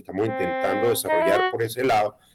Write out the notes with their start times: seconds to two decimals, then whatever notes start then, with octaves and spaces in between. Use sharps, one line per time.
0.26 C4
1.08 D#4
1.22 E4
1.35 F#4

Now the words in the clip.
estamos intentando desarrollar por ese lado,